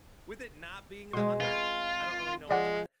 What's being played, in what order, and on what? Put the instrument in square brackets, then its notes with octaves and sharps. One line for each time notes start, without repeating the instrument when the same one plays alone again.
[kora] B2 G#3 [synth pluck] C6
[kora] C4 B4 C#5 [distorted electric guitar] F4
[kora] F3 [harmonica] G#3 [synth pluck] D5 F#5